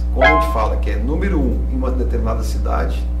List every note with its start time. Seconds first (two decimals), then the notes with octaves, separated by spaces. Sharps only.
0.21 E5 F#5 G#5 C6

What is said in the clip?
Quando a gente fala que é número um em uma determinada cidade,